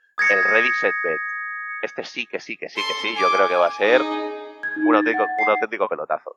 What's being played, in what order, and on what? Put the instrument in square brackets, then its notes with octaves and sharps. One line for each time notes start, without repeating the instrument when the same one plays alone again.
[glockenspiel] D#6 G#6 A#6 C#7
[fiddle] A4 C6
G#5 D6
G#5
D#4 G#4
[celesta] G#6
D#4
A6
F#5
C7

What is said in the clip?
el Ready Set Bet este sí, que sí, que sí, que sí, yo creo que va a ser un auténtico, un auténtico pelotazo.